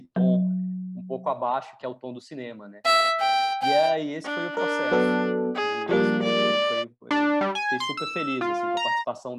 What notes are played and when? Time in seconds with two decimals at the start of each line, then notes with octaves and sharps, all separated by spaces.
0.16 F#3
2.86 E5
3.20 G5
3.62 G5
4.25 D4
4.57 D4 A#4
4.91 F#3 B3 A4
5.56 G#4
5.89 F3 G3 A#3 D4
6.23 D5
7.11 D4
7.41 G3
7.55 G#5
7.80 C6
7.97 E6
8.41 F4
8.77 A#5